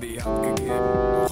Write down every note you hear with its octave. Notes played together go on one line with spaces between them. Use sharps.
A2 D3 G3 A3 C4 E4 G4
B2 B3